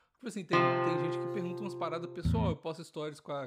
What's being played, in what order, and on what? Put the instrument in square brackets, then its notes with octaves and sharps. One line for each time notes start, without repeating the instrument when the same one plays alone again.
[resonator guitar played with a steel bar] C3 F3
[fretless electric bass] E2 A2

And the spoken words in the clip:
Tipo assim, tem, tem gente que pergunta umas paradas pessoal, eu posto stories com a,